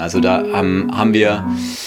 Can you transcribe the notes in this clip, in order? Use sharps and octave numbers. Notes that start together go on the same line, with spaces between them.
B3
G#3
C#3
B3
G#3
F#2
B3